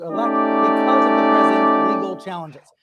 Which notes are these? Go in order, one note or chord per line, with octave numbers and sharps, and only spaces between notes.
A3 C#4 D#4 G4 D5